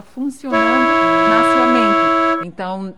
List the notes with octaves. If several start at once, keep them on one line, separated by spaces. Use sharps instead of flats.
E4 C#5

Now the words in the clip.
funcionando na sua mente. Então,